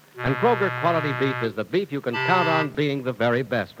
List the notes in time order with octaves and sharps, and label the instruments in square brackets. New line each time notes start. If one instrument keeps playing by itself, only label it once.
[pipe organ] B2
C3 G4 A5 B5